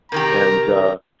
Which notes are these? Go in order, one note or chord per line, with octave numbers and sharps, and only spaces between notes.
C3 D#3 G4 A#4 A#5